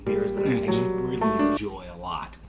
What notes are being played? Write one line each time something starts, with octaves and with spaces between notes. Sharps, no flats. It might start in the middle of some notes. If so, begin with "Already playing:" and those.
A#2 G3
G3
F#3
A3
D4